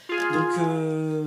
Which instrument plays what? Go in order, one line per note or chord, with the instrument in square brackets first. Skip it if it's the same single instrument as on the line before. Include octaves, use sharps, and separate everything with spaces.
[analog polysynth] F4 G#4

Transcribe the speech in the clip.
Donc,